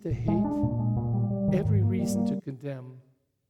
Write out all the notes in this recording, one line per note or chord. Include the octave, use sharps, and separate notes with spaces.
A#2
G#3
D4
A#2
G#3
A#2
G3
G3
D#3
G#2
A#3
G3
A#3